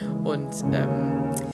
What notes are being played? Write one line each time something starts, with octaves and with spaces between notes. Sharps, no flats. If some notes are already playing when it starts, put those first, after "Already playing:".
Already playing: D#2 C#3 E3 G#3
D#2 C#3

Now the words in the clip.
Und ähm,